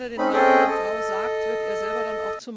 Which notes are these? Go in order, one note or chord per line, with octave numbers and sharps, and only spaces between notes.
C4 C#4 D#4 B5
C4 C#4 G#4 A4 D#5 G5
A4 D#5